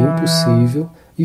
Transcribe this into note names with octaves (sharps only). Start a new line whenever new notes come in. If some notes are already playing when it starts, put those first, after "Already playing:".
Already playing: E3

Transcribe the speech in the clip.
impossível e